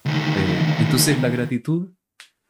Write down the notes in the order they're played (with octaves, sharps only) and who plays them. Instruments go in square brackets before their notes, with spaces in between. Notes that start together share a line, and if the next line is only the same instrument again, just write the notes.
[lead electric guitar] D2 D#3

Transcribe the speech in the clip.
Eh, entonces la gratitud